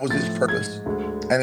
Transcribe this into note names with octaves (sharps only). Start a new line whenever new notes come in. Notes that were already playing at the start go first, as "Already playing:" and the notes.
A2 F3 A3 A6
G#2 G#3 G#6
D2 D3 G#3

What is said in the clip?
was his purpose. And